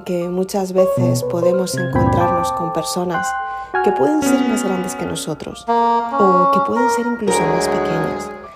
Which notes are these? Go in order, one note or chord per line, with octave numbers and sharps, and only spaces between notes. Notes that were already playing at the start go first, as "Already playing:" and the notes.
C#5
B2
B4
C5
C3 G#6
D2 G2 A#2 C4 G5 B5
C5 G5 A5 D6
G5 C6 F#6
F#4 G#5 F6
B3 C#4
A#3
C#4
A#4
D2 F#3 G#3 G#4 A#4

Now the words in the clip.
que muchas veces podemos encontrarnos con personas que pueden ser más grandes que nosotros o que pueden ser incluso más pequeñas,